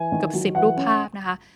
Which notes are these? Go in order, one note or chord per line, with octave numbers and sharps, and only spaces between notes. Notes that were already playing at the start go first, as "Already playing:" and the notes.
Already playing: E3 G#5
D#3
F#3
E3 F#5
C#4